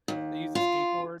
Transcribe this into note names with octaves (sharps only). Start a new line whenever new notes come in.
D#2
F4